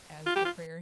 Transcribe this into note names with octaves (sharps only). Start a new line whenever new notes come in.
F4
G4
F4